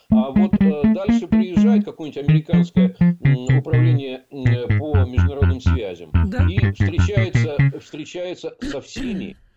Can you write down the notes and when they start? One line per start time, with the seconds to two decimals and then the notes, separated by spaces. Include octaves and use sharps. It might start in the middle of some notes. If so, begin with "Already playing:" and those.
0.12 A3
0.36 G#3
0.53 G#3
0.61 G3
0.84 A3
1.09 A#3
1.32 A3
1.57 G#3
2.28 D#3
2.53 F3
2.77 F#3
3.01 F3
3.25 C#3
3.49 C3
3.73 B2
4.45 A#2
4.70 G#2
4.94 F#2
5.17 F2
5.42 F2
5.66 E2
6.14 E2
6.39 F2
6.57 G#2
6.62 G2
6.80 G2
6.98 F2
7.17 A2
7.35 A#2
7.59 C#3